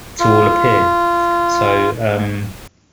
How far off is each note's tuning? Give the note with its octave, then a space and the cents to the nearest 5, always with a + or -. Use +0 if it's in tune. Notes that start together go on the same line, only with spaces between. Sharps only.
F4 -20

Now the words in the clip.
to all appear. So um,